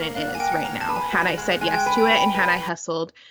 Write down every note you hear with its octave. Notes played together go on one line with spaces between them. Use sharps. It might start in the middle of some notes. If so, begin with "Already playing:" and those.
Already playing: A#3
D4 F5
F#5
G#5
A#3 G5
F#5
A#3 A#5
A5
B4
G#5
F#4
G#3
G#3 G#5
G5
B4 G#5
G5
G#5
B4 G5
B4